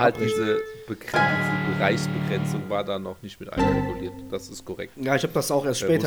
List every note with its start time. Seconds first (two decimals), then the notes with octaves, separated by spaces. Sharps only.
0.14 A4
1.14 D3 F#3 G#3 G#5 F6 G#6 B6
3.57 G1 C4 A#4 A5 B6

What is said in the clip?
halt abbrechen. diese, diese Bereichsbegrenzung war da noch nicht mit einkalkuliert. Das ist korrekt. Ja, ich habe das auch erst später